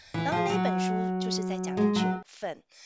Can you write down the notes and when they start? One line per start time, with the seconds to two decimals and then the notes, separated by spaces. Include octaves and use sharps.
0.14 E3
0.32 F3
0.50 F#3
1.77 G#3
1.96 F#3